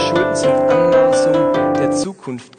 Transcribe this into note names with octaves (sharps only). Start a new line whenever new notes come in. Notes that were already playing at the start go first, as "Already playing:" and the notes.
Already playing: G2 D3 F3 E4
D4
C4
B3
C4
D4
E4
G2 D3 F3 G4
G4